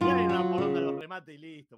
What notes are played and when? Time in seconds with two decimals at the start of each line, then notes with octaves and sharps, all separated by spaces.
0.01 F#2 F4
0.29 F#3
0.58 C#3